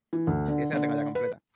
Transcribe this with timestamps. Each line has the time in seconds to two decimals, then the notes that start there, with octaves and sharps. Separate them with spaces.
0.13 E3
0.27 D2
0.48 D3
0.73 D3
1.15 B4